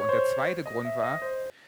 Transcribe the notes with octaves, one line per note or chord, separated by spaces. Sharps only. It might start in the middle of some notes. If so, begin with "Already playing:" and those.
Already playing: C#5
C5
D#5
E5
D#5
C5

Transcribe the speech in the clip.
Und der zweite Grund war,